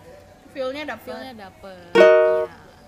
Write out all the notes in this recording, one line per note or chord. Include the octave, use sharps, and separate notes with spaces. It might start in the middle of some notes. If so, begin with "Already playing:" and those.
F#4 A#4 D#5